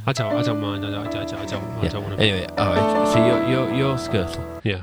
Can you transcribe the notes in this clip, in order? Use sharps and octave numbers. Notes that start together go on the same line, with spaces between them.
E5
D3 D4 D5
E2
E2 E4 E5
F#3
D3
E2
E2 D4 D5
A3 A4
F#3 D4 D5
E4 E5
B2 E4 E5
E2
E2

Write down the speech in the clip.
I don't. I don't mind. I don't. I don't. I don't, Yeah. don't want to. Be, Anyway, all right. So you're you're you're Skrtel. yeah.